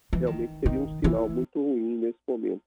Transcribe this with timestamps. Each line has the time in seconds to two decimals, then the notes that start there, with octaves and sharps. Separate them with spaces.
0.13 E3
0.27 D#3
0.66 D#3
1.04 E3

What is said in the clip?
realmente seria um sinal muito ruim nesse momento.